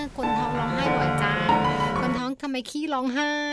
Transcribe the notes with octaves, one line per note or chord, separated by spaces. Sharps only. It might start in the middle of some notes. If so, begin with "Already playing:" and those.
D3 A5
D#2
D#2
F3
D3
D#2
D#2
F3
D3 A#5
D#2 B5
D#2 B5
F3 C#6